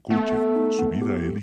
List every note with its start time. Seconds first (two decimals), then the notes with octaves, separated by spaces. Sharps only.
0.10 A3 B3
0.33 B3
0.56 D#4
0.79 B3
1.02 G4